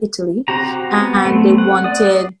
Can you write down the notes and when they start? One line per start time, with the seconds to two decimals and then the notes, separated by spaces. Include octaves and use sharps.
0.48 C4 F#4 G4 A#5
0.90 B3
1.25 A3 B3 C4
1.58 F#5
1.84 D5 D#6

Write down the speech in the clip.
Italy, and they wanted